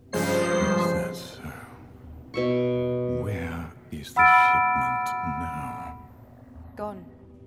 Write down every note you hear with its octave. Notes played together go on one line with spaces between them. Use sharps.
G2 C#3 F3 G#3 C5 C7
B2 E5 C#6
F#5 B5 E6 F6 A6 D7